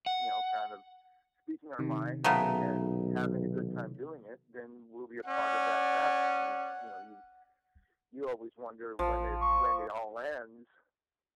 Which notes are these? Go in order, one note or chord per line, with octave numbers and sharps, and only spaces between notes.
F#5
C3 D#3
B1 C#3 A3 B3 A#4
C#4 D5 F#5
A1 F3
C#6